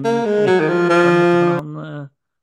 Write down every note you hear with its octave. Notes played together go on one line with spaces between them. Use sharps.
A#3
G#3
F#3
D#3
F3
F3